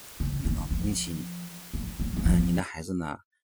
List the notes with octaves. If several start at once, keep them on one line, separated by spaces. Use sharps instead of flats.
C#3
D3
F3
F3
F#3
F#3
F3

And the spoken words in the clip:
那么恭喜你。嗯，您的孩子呢？